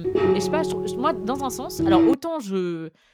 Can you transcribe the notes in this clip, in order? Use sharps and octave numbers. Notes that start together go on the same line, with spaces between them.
F#4
G#4
F#3 F#4
E3 E4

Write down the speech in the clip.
et je sais pas moi dans un sens alors autant je